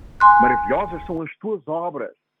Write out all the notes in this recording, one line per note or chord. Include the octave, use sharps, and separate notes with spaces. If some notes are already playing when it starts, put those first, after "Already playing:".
G#5 C6 F#6